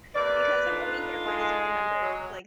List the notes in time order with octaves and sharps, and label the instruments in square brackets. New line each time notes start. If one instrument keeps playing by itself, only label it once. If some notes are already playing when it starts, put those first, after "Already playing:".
[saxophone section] C3 A#3 D5 [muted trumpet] B4
[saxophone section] D3 D#4 F4
[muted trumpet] G#3
[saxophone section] F#3